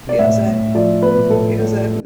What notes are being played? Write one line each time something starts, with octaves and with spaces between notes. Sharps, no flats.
D5
A2 E5
A2
F3 D5
B3 B4
A2 A4
A2